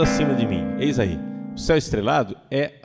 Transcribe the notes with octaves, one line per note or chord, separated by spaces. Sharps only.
D3 G#3 A#3 C4 B4 D5